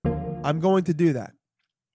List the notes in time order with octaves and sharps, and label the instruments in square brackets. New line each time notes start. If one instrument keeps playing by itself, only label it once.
[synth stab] D#2 D3 F3 A#3 F4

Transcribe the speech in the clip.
I'm going to do that.